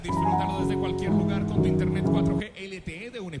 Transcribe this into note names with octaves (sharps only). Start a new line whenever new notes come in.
F#2 E3 A#5 B5
G#5
F#5 A#5
F#2 C#3 F#3
G#2 E3
F#2 D#3 F#3
F#2 C#3 E3